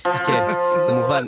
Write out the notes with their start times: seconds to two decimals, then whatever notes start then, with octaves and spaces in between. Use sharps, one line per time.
0.05 F3